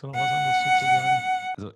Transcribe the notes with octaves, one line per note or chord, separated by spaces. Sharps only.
F#5